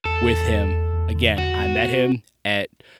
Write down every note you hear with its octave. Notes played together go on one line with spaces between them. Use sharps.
E2 A4
E2
E2
E2
E2
D3
E2 F#4
B3
B3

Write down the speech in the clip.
with him, again, I met him at